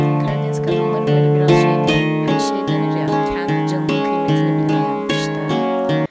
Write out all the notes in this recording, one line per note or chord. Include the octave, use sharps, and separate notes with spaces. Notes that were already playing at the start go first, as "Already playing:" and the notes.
Already playing: D3 F3 A3
D3
F3 A3
D3
F3 A3
D#3 D#5
G#3 C#4
D#3
G#3 C#4
D#3
G#3 C#4
D#3
G#3 C#4
D#3 C#5
F#3 A#3 C#4
D#3